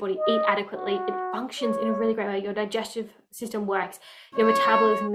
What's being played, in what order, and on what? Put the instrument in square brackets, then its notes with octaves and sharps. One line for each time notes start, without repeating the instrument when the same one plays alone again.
[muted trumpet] D#5
F#4
C#5
[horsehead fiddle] C#5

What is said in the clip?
body, eat adequately, it functions in a really great way. Your digestive system works, your metabolism